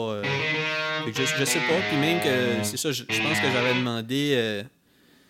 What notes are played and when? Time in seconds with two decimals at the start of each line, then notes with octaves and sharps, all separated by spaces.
0.24 C#3
0.40 D#3
0.54 D#3
1.16 D#3
1.47 B2
1.69 F#2
1.77 G#2
3.10 A2
3.20 A2
3.31 G#2
3.50 C#3
3.62 B2
3.69 F#3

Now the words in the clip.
euh, Fait que je, je sais pas. Puis même que c'est ça, je, je pense que j'avais demandé euh,